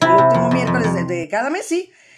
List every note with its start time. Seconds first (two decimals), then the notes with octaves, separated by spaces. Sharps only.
0.01 C3 E4
0.18 C3
0.34 F2
0.51 F2
0.67 F2
0.84 F2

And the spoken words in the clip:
El último miércoles de, de cada mes, sí.